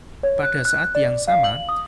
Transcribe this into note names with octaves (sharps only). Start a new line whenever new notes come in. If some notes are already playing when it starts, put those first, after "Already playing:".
C#5
F#6
F#6
D5
F5
F#7
D#6